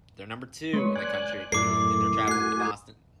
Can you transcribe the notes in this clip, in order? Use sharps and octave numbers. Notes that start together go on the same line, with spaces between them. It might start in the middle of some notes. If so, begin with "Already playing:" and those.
G#3 B4 C#5
D5 G#5 F#6
F#2 A2 E4 A4 A#4 D6 C7
A3 F#4 G#5 F#6 C7